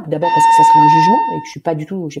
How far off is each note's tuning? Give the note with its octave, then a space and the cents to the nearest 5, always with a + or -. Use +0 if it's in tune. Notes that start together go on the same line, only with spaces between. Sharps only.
A#5 -45